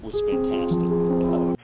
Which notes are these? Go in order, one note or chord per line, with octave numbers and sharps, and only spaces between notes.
G#4
C4
F4
F3
G#4
C4
F4